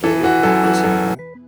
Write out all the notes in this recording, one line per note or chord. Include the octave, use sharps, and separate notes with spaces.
E3 A4
E3 F#4
F#2 A4
E3 F#4
F#2 A4